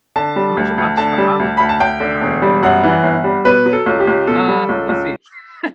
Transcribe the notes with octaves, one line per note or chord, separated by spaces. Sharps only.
D3 A5
G3
D2
D2
D3 A5
G3
D2
D2 B5
A5
D2 G5
D3
E1
G3
F#2 F#5
E3
G1
G3
B2 B4
F#3
A4
C#2
G4
C#2
B2 A4
G3
C#2
C#2